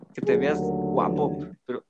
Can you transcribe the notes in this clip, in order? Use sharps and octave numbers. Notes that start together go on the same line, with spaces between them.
D#2 D3 F#3 A3 G#4
A#4
B4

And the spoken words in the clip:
que te veas guapo, pero